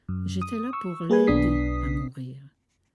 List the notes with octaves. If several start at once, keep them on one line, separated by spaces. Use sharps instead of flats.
F#2
D#6
C#6 E6
A#3 G#4 B4 G#5
B1 B3 D4 D#6 B6 C7